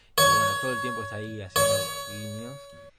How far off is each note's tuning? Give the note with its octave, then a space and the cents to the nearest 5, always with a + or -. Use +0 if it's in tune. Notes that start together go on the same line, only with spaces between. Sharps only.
C#5 +15
C#5 +25